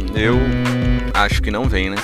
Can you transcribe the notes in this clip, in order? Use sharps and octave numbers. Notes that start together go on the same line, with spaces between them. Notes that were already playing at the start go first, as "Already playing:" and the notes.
B2